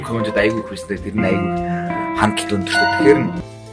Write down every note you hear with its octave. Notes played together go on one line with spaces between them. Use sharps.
C5
F3 F5
E4
F5 A#5 F#6
F3 D#4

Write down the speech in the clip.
комментод айгүй их байсан. Тэр нь айгүй хандлт өндөртэй. Тэгэхээр